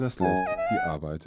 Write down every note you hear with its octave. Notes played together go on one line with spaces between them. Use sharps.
F#2 G#5 A5
D#5
E5
F5
F#5